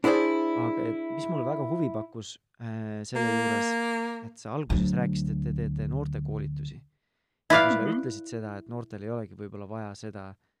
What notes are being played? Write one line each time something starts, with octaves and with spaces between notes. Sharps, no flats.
D4 E4 G#4 C5 D5
A#3
D2 F#3
E4 B4 D5 F5